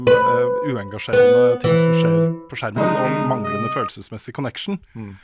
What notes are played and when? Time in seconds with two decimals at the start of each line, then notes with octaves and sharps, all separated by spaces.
0.07 B4
1.13 B3
1.64 E3
2.76 C3 G#3 D4 D#4
3.43 D#5